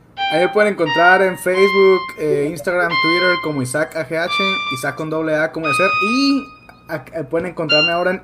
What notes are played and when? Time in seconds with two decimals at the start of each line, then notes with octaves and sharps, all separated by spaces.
0.18 G5
0.87 A#5
1.55 C6
2.91 C6
4.28 D6
5.64 D#6
7.69 F6